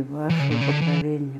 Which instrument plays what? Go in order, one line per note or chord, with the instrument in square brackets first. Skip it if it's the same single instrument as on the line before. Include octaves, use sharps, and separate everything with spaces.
[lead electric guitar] E3
C#3
A#2
C#3
D3
E3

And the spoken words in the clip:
вашего поколения,